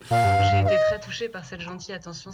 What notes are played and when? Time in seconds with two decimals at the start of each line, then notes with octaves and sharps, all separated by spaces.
0.11 A#2 F5
0.25 G2
0.38 G2
0.52 G2
0.65 F5
0.68 D#5